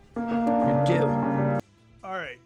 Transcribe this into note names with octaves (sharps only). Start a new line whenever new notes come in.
A#3
A#3
D4
C#3
A#3
A#3
G3
C#3
G3